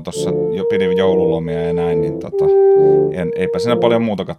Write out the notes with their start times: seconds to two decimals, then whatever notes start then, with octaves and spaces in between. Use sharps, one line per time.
0.14 D2 D3 F3 A4
0.58 A#4
1.02 G2 E3
1.45 A4
1.89 F2 E3
2.33 G4
2.77 D2 D3 F3
3.20 A#4
3.65 A2 F3